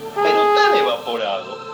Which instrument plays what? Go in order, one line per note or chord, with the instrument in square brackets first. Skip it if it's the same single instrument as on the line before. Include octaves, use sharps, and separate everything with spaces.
[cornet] G#4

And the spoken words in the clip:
pero tan evaporado